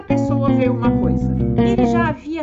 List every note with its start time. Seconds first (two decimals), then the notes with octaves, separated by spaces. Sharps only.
0.10 A#2 C#4
0.29 A#2
0.48 A#2 C4
0.66 A#2
0.84 C2 B3
1.03 C2
1.21 C2
1.40 A#2
1.58 C2 A#3
1.76 C2 B3
1.83 A#3
1.94 A#2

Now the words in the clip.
pessoa vê uma coisa. Ele já havia